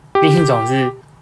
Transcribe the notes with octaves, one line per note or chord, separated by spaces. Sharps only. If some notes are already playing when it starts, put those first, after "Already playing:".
G4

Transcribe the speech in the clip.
另一种是